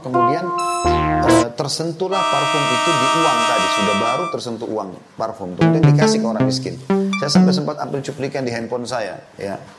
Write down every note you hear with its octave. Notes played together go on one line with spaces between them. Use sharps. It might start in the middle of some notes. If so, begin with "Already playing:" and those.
F4
E6
D#2 F4
A#2 E4 A#4 C5 B5
D#4 E5 D6
E3
D3
A3
C3
G3
D6
F#3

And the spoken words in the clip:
Kemudian uh, tersentuhlah parfum itu di uang tadi. Sudah baru tersentuh uang parfum. Kemudian dikasih ke orang miskin. Saya sampai sempat ambil cuplikan di handphone saya ya.